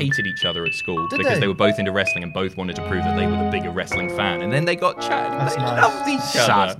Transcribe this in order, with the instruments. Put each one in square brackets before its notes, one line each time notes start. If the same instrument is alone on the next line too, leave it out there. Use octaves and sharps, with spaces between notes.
[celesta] A6
F#7
E7
C#6
E7
E5
D#7
[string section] F2 G#3 D#5 F#5
[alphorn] F3 [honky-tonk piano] C#7
[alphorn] A#2 [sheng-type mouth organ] D4 E5 [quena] G#5
[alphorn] C#4